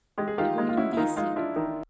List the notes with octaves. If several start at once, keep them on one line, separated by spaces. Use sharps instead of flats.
G#3 G4
G#4
D#3 F4 G4
G#3
F4
C#4 E4 F#4
E4
D#3 D#4 F4
G#3 D#4 F4
D4 E4 F4
D#3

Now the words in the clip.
algún indicio